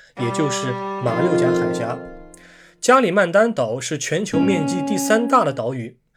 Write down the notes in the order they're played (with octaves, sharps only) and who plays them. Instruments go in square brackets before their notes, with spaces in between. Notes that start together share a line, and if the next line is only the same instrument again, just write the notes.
[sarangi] G3
[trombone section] F2 D#3 F3 [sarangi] F4
[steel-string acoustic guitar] C#4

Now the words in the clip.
也就是马六甲海峡。加里曼丹岛是全球面积第三大的岛屿。